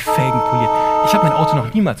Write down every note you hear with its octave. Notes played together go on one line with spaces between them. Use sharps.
D#4 A4